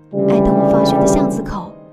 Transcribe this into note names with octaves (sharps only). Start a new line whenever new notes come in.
D2 C#3 E3 G3